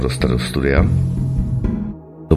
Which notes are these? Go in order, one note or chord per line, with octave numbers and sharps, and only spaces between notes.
F#3
F2 C3
F1
G#2 B2
G#3